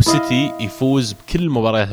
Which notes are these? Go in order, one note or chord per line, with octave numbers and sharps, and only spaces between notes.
E4 D#5 F5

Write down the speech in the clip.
سيتي يفوز بكل المباريات